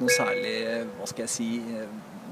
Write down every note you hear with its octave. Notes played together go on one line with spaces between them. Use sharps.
B4 G#6 C#7 D#7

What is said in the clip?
noe særlig, hva skal jeg si